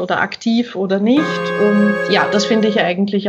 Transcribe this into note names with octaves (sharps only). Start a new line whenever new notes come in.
F3 G#4 C#5